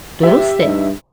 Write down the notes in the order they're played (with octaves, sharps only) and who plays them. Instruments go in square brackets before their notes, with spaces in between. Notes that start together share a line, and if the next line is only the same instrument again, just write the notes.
[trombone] G4 [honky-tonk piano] E5
[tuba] G2 [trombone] D#4